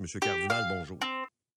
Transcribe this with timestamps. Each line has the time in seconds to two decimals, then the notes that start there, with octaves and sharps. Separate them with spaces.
0.22 G4
0.50 F5
1.02 C4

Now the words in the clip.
Monsieur Cardinal, bonjour.